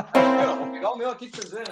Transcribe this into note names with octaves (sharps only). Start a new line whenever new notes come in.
A#3 C4 C#4 E4